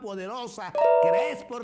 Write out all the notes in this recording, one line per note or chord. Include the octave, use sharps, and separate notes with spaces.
B4 D5 E5 A#5